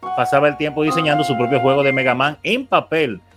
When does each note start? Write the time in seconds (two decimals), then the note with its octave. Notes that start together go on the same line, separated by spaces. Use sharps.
0.03 F#5 G#5 C#6
0.87 C4 F4 D#6
1.11 F5
1.82 C7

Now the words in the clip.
pasaba el tiempo diseñando su propio juego de Mega Man en papel,